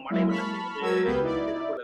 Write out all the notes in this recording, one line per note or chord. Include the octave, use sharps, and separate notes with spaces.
F#3 G#3 A#3 E4
A5 B5 C#6 F6 B6
F#3 G#3 F#4 A#4 E6 G#6
C#2 B3 G4 B4 F5 G6
D#4 E4 D5